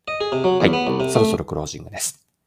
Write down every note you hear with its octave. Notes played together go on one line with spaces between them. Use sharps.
D#5
G#4
C3
F#3
E2
B3
C2
C3
A3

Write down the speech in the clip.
はい、そろそろクロージングです。